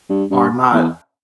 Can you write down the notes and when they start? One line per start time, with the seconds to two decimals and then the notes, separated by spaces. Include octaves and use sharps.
0.10 G2
0.31 G2
0.72 E2